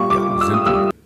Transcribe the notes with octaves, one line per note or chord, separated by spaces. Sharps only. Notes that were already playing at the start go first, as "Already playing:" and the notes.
Already playing: A#2 G3 A#3 C#6
D6
A#2
E6
D#6
G3 A#3 E6